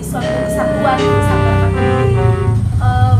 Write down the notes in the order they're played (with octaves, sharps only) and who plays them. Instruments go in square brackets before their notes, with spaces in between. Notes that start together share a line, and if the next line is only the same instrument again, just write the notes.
[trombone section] B1 F#2 [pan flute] D#5
[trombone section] A1 D4
[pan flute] G#4
G4
[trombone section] B3 C4
F#3